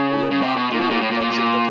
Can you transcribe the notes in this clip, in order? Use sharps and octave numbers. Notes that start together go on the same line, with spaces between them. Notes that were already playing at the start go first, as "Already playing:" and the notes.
Already playing: C#3
C#3
C3
B2
A#2
B2
A#2
A2
A#2
A#2
A#2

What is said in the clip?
O Lobato, pode ser que daqui